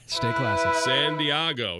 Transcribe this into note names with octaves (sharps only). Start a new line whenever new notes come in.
E4 B4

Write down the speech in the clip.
Stay classy. San Diego.